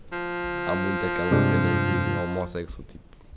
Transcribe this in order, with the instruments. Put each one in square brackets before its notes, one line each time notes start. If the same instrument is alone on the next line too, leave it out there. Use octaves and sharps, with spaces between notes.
[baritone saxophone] F3
[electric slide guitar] G2 [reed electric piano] C3 G#3 D4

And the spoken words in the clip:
Há muito aquela cena de homossexual, tipo,